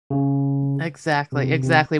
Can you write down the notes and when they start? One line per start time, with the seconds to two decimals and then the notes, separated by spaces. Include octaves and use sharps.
0.10 C#3
1.32 C3
1.63 C3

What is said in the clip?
Exactly, exactly.